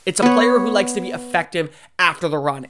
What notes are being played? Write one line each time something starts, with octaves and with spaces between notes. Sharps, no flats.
B3 C#5